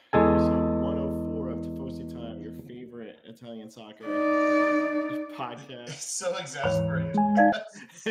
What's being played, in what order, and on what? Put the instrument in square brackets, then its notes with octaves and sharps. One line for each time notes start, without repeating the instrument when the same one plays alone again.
[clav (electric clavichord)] E2 G#3 A4 G#5
[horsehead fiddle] D#4 D5
[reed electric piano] D#2 G#2 E3 [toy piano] C#5 B5
[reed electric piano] G#3 G#5
[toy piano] D#4 D5 F5